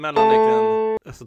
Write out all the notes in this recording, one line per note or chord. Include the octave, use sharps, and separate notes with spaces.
A3 A5
A3